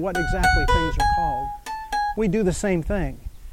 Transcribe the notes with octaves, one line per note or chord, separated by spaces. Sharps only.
F#5
F#5
B4
G#5
A5
G#5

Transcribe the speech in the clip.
what exactly things are called. We do the same thing.